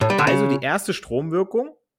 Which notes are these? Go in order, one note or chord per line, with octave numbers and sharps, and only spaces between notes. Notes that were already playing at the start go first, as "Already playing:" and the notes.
A2
G3
D3
C#3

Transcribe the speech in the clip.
also die erste Stromwirkung,